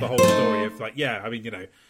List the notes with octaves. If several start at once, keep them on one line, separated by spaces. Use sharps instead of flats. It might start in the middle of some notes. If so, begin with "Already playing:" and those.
A3 D#4 C5